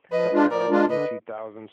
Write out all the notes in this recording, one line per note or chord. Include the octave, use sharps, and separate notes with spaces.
F3 B4 D#5
G#3 D4 F4
F3 A#4 D5
G#3 D4 F4
D3 B4 D#5